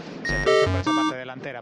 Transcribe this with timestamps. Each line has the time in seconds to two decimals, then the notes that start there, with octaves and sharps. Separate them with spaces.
0.25 G1 A#6
0.46 G4 A4 D#5
0.66 F#2
0.87 D#4 D6